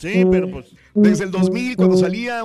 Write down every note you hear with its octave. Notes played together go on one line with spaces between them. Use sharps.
F#3
G#3
F#3
F#3